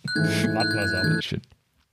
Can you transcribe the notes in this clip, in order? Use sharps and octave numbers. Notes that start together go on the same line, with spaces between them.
F#6
G#2 E3 A3 G#6
F#6
G#6
F#6
F#6
E3 A3 G#6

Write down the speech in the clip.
Warten wir es ab. Sehr schön.